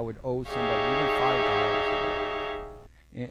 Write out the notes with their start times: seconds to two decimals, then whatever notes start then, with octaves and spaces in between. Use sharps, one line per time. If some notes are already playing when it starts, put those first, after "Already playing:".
0.49 D#4 G4 G#4 C#5 E5 F5